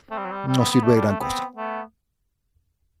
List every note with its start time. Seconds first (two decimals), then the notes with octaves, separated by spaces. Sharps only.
0.11 A3 C4
0.18 G3
0.25 F#3
0.32 G3
0.47 G3 C4
0.59 B3
0.71 B3
0.83 A3 D4
0.96 G3
1.08 A3
1.20 B3 C4
1.56 A3 B3